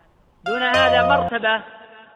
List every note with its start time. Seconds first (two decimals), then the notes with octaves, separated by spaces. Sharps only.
0.46 F5
0.74 F2 D#5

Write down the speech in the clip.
دون هذا مرتبة